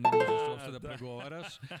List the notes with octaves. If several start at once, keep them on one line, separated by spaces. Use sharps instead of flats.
A5
A4
C5
A4